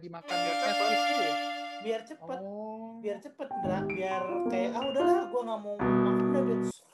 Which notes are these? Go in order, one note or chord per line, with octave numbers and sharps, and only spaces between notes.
D4 F5
G5
G#1
G4
D7
C6
F4
A#3
B4
F7
F4
C2 B2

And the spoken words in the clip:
dimakan is aja ya? Biar cepet, Oh. biar cepet, Ndra. biar kayak ah udahlah, gua nggak mau makan udah biar